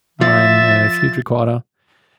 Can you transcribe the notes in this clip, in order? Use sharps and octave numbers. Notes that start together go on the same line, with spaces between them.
F3 E5 A6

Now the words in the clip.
mein äh, Field Recorder,